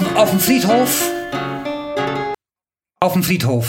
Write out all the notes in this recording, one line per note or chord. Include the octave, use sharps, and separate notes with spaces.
D4
C#3 F#3 A3 F4
F#4
F4
C#3 F#3 A3 D4
F4
C#3 F#3 A3 C#4
D4
C#3 F#3 A3 G#4
A4
G#4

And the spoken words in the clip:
dem- auf dem Friedhof. Auf dem Friedhof.